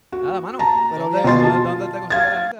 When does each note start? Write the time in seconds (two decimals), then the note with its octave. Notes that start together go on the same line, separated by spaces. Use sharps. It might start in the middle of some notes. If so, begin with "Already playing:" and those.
0.12 F#4
0.59 A5 A#5
1.24 B2 F4 C6 A6
1.44 F4 A5
2.10 F5 G#6 A6